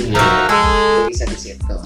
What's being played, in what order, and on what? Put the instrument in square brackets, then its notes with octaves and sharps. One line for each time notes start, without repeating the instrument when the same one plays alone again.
[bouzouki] F3 F#4 [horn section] D#4 A#4 E5
[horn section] G#3 [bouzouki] A4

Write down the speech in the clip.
Iya, iya, iya. Itu bisa di situ.